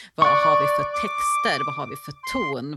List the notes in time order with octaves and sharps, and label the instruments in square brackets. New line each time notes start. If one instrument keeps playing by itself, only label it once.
[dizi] D5 [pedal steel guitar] C#6 F#6
[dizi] D6
C6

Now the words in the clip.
Vad har vi för texter? Vad har vi för ton?